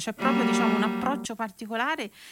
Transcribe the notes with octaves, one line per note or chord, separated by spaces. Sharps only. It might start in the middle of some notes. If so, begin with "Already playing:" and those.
F#3 G3 A#3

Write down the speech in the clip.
c'è proprio diciamo, un approccio particolare